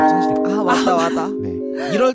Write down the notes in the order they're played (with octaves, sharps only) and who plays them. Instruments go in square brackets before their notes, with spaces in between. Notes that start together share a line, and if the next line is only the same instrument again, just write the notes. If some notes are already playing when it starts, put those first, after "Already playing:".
Already playing: [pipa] D#3 [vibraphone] C4 G#4 D#5
[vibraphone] G#4
F#4
D#4
F#4
C#5
F#5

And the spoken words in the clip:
화장실에 가. 아 맞다 맞다. 네. 이럴